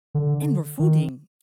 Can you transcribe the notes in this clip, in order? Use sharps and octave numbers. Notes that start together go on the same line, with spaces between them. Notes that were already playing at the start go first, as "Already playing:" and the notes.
D3
D#3